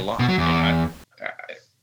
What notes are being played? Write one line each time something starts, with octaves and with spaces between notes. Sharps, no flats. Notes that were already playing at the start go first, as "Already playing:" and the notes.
B2
F#3
E2